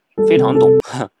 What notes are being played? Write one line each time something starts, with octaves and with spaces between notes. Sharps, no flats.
G3 A4
C3
C3 A4